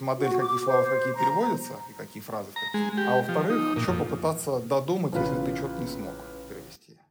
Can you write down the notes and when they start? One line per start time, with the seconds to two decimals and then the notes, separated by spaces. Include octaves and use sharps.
0.19 F#4
0.41 D6
0.67 C5
1.15 A#5
2.56 A#5
2.74 G#3
2.97 G4
3.29 F3
3.50 D#4
3.76 A#2
3.88 F2
5.12 A1 C#3 F4 B4